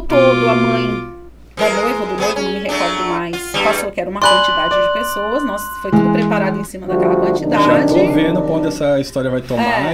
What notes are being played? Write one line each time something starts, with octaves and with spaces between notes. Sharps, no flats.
B2 F4 D6
E3 G#3 A#4
F2 B3 G#4
C#4
F#3 A3 D4
F4
E2 G2 G3
D5 G#5 B5 C6 F#6 F#7
D5
E3 G#3
D3 F3 G3 A3 F#4
C3 D#3 F#3 D4